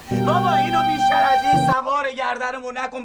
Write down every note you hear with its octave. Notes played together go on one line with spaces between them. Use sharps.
B2 G3 A#3 G5
C#3 E3 A#3 C#4